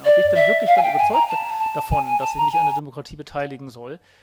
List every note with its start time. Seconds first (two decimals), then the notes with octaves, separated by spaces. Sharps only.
0.05 D5
0.35 E5
0.67 F5
0.77 G#5
0.83 G5
0.98 G#5
1.13 A#5
1.29 A5
1.60 A5
1.91 G#5
2.06 G#5
2.21 A5
2.37 A#5
2.53 G#5